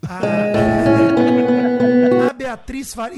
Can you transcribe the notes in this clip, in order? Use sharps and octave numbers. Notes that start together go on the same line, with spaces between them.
G#3
A2
C#4
B3
B3
B3
F#4